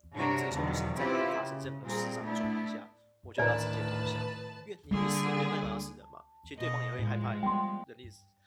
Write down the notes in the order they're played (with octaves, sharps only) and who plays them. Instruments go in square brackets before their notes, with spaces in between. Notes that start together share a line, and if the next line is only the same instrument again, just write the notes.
[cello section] G2 C3 D4 F#4 A#4 C#5
E2 B2 D3 D#3 F3 F#3
C4 C#4 E4 F4 G4 B4
C#3
A#2 G3 C4 G#4 A#4
A3 B3 D4 E4
[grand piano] D1 A#4 [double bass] A2 D#3 [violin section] B4 A5 [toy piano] D5 G#5
[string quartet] D3 G#4 [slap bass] G3 A#3
[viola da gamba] B2 D#5
[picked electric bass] A2 [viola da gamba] F3 G#3
[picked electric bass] G3 B3 [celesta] G5 C6